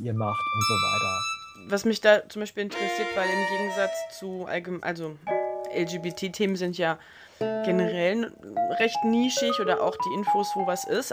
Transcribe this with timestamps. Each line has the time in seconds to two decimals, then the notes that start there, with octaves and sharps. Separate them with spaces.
0.19 D6
0.61 E6
2.69 F4 A#4 F5
3.21 D5 A#5
3.68 E5
5.27 F#4 D5 D#5 G#5
7.41 A3
8.57 F5
8.80 E7
8.95 G#5
9.24 G7
9.37 C#5
9.50 D#6
9.65 A4
10.00 B5
10.27 G#5
10.59 G5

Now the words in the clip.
ihr macht und so weiter. Was mich da zum Beispiel interessiert, weil im Gegensatz zu allgemein, also LGBT-Themen sind ja generell recht nischig oder auch die Infos, wo was ist,